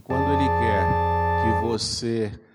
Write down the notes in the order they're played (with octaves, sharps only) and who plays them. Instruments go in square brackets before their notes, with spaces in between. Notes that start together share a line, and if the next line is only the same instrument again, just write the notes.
[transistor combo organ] F2 G#4 D5 A5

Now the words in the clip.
quando ele quer que você